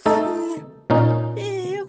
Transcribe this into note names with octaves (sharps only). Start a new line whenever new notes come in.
A3 D#4 A4
A#2 C#4 D#4